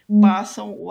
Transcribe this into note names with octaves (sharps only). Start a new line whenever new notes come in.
G#3